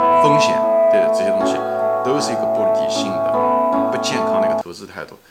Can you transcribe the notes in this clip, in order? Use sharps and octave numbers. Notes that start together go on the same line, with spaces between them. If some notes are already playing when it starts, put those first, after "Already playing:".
Already playing: A2 B3 E4
A3
A2
A3
A2 C#4 F#4
A3
A2
A3
A2 C#4
A3 B3
A2 C#4
A3